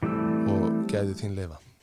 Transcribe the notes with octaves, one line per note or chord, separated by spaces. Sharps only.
E3 G3 A3 C4 E6